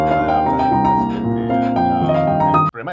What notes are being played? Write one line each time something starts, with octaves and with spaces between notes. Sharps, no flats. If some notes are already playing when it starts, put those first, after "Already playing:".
Already playing: D#2 F5
F5
D#2
G5
C3 A#5
G5
C2 A#5
A#5
A#3
A#2
C4 F5
F2 G5
D#3
D#5
F5
G2 G5
A#5
D#3 D#6